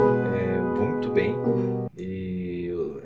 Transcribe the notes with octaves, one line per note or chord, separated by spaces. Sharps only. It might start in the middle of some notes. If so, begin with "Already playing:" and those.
Already playing: B2 G#3 G#4 B4
B2 G3 G4 A#4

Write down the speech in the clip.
é, muito bem. E